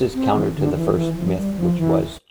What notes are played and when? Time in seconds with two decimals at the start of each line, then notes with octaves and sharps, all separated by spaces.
0.15 C4
0.35 E3
0.56 D3
0.76 E3
0.96 E3
1.17 F3
1.37 G3
1.57 F3
1.78 E3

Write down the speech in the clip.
is counter to the first myth, which was